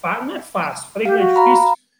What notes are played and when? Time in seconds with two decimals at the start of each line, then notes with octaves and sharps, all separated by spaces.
1.05 G4 F5
1.19 F#4
1.36 F5 A#5 B5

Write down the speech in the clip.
não é fácil, falei que não é difícil,